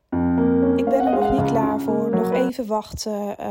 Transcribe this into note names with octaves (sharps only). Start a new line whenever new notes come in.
F2
A#3
C#4
C#4 F5
F#5
D#5
G#3 F5
F#5
F5
C#2
C#3
A#3
F#3
B4